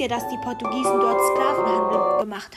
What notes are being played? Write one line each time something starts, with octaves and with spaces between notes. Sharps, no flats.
A5
D6
G3
C5
D#5
F#3
D5